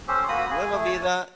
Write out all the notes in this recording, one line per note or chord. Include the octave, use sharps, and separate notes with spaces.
C#4 G4 A4 C5
A#3 F#4 B5 D#6
G#4
A3
C#5 D5 G#5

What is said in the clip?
Nueva vida